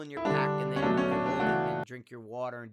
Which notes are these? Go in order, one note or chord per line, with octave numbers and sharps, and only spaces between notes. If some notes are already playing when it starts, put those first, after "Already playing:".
E4
D3 G3 D4
C#4
B2 F#3 A3 D4
C#4
D4
D4
C#3 E3 A3 D4 F#4